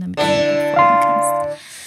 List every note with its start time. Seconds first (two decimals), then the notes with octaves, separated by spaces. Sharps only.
0.17 D3 D4 E4
0.76 F5 C6